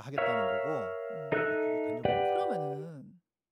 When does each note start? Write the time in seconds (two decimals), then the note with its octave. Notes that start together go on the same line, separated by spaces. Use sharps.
0.18 A#4 C#5 E5 F5
1.32 D#4 A4 E5 E6 F#6
2.05 G4 B4 D5 F#5 G5